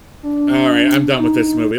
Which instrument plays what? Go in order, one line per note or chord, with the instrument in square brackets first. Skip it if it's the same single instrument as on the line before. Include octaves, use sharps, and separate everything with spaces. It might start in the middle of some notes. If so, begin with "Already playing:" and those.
[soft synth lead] D4
D#4